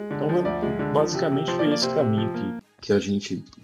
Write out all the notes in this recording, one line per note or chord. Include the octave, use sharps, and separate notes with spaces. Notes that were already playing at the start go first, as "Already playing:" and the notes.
Already playing: G#3
D3
F3
D2 D5
G#3
D3
F3
C3
C3
F3 C5
D5
A#3
D5
C3 C5
C3
F3
A#3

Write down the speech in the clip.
Então, basicamente foi esse caminho que, que a gente